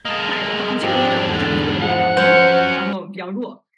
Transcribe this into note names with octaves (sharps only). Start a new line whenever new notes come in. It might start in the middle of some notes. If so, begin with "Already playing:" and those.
G#3 A#3 D#5 A5
G#2 F3 C4 D4 G4
E2 D3
F3 F#5
F#3 C#4 C5